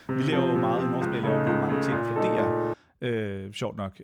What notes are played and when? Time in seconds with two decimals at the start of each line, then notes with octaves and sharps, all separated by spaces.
0.09 C3
0.32 F3 C4
0.55 C3
0.78 F3 C4
1.01 C#2
1.23 C#3 A3 D#4
1.47 C#2
1.69 C#3 A3 D#4
1.92 A#2
2.16 A3 D#4 A4
2.38 A#2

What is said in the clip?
Vi laver jo meget, i Northplay laver vi jo mange ting for DR, øh, sjovt nok.